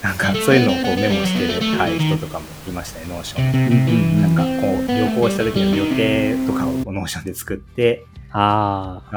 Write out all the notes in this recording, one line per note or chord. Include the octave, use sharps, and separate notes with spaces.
G3
A3
B3
C4
B3
B3
G3
F#3
B3
A3
A3
F#3
E3
D#3
C3
C3
C3
E3
C4
B3
A3
G3
A3
G3
D#3
C3